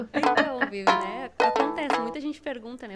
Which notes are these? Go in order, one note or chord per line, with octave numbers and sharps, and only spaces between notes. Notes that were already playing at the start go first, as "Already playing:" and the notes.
D3 B3
D#5
F#3 E4 F4
B4 D#5 A5
E3 A3
D3 E3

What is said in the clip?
Então, Vivi, né? Acontece, muita gente pergunta, né?